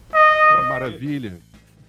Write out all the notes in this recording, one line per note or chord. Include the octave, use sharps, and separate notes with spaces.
D#5